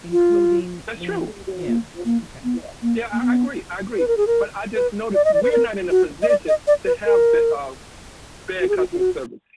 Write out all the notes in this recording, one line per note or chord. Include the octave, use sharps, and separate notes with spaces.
F4
A#3
A#3
B3
A#3
A#3
B3
B4
A#4
G#4
A#4
B4
D5
D#5
D5
B4
A#4
F#4
D#5
D5
D#5
D5
B4
A#4
F#4
G#4
F#4
F4
F#4